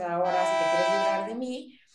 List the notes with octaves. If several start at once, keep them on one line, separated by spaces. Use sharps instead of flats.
E4 G5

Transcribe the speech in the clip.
ahora si te quieres librar de mí.